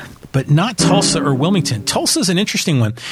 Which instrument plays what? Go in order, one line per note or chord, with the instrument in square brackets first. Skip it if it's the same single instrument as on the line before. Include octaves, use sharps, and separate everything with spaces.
[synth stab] D3 E3 G3 C#4